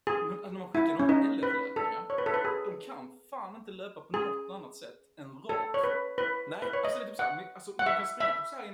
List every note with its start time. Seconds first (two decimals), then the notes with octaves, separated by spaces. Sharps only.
0.07 G#4
0.75 E4
1.00 C#4
1.09 D#4
1.43 B4
1.76 A4
2.10 C#5
2.18 B4
2.26 A4
2.34 B4
2.45 G#4
4.14 G#4
5.49 A4
5.74 C#5
5.84 B4
6.18 B4
6.62 B4
6.73 C#5
6.85 D#5
7.19 F#5
7.79 F#5
7.86 E5
8.20 E5